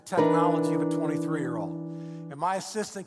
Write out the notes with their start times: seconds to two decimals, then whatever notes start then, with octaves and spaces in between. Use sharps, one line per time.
0.17 E3 D4 D#4 A#4 B4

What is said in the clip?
technology of a 23 year old. And my assistant